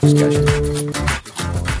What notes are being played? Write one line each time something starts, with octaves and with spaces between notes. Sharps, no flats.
D3